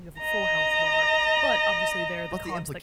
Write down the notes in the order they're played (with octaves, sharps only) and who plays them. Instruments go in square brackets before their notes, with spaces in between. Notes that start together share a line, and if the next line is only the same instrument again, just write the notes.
[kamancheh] D#5 A#5